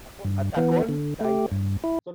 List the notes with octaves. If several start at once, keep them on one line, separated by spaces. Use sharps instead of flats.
G2
E3 B3
D3
A3 G4
G2
E4